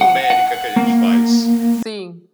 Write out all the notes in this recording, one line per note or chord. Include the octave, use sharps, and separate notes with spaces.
F#5
F#5
A#3